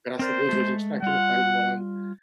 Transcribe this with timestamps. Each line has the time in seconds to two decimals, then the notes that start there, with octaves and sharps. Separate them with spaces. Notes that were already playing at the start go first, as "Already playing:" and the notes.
0.19 C4 A#4 C5 D5
0.49 G#3 A3
1.02 G3 F4 F#5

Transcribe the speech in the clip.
Graças a Deus hoje a gente está aqui no país morando